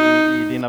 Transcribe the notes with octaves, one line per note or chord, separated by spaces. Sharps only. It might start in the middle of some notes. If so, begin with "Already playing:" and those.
Already playing: D#4